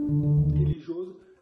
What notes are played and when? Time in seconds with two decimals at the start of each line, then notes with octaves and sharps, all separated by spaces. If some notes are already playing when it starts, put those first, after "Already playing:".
Already playing: D4
0.09 D3
0.23 D3
0.37 D#2
0.52 D3